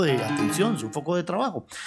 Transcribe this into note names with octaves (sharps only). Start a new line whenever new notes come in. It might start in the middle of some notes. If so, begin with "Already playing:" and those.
C#3
A2
D3
G#3
D#3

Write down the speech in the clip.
de atención, su foco de trabajo.